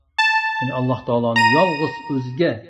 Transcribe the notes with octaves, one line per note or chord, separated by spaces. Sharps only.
A5
A#5 D#7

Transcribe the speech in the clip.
ya'ni alloh taoloni yolg'iz o'ziga